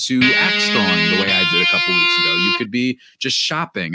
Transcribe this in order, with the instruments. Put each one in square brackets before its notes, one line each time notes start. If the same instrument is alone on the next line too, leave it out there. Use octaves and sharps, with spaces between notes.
[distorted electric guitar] G#3
F4